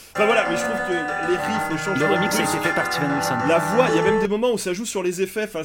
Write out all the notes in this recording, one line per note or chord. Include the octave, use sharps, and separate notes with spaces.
G3 C4
B3
A#2
B3
B3
B3
G3
B3
G2
D#3
D#3
D#3
G2 D4
D#3
G2 D#4
G#3
G3 F4
B3
E3
G2
G2
E3
G2
E3
A3 A4
A3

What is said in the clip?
Enfin voilà mais je trouve que les riffs, les changements Le remix a été fait par Steven Wilson. La voix, il y a même des moments où ça joue sur les effets, enfin